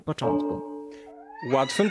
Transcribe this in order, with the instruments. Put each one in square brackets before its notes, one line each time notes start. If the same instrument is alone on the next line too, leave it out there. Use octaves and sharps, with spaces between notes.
[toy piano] D4 A4 C#5 G#5 A#5 C6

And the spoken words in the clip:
początku. Łatwym